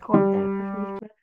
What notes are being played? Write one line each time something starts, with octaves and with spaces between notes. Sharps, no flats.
G3